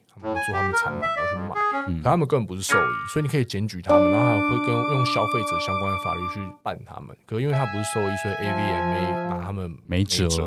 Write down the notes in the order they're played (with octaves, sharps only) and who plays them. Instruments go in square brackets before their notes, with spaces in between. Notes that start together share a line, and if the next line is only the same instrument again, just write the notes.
[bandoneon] A2
G#5
G4
A#4
D2
E5
D5
F2
G#4
C#4
[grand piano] D6 F6 G#6 A#6 C#7 D#7
[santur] D4 [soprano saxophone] D6
[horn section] E5 G#5
[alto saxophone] F3